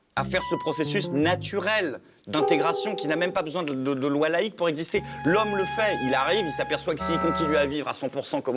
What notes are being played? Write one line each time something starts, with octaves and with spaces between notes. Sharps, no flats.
C2
B5
D3
F3
G#1
G4 G#4 B4 G5
C#2 C#3 A#3 G#5
D#2 F#3 G4 E5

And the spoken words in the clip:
à faire ce processus naturel d'intégration qui n'a même pas besoin de, loi laïque pour exister. L'homme le fait, il arrive, il s'aperçoit que s'il continue à vivre à 100% comme